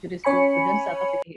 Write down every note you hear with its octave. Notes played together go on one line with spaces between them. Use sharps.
C#4 C#5 G#5 B5 C#7